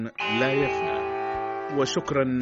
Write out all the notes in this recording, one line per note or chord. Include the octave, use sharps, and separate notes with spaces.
A2 G4 G#5 C6